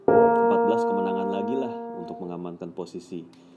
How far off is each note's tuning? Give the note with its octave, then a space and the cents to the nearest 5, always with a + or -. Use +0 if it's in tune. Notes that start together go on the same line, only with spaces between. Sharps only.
A#3 +0